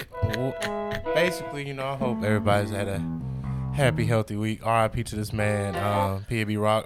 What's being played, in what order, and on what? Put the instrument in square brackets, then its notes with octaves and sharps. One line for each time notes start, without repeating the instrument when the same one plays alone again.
[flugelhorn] B4 [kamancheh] E5
[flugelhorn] G#3
[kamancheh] E4 F5 [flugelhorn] B4
[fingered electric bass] A3
A2
E2
C2
C2
D#2
[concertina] G4
[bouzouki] F3 G3 F4
[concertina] C4 D4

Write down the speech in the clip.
well, basically, you know, I hope everybody's had a happy, healthy week. RIP to this man, um, PnB Rock.